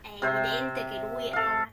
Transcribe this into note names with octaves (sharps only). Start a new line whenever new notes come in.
C3 C5 E5
A4 F5